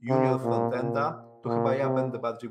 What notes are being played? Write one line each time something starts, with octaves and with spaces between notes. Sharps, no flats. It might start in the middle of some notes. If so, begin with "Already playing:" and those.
C3
A#2
A#2
A#2
C3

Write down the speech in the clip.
junior frontenda to chyba ja będę bardziej